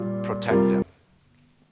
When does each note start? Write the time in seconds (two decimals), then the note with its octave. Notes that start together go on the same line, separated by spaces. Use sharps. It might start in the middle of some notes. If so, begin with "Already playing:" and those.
Already playing: A#2 G3 F4
0.49 C3 G3 F4 A#4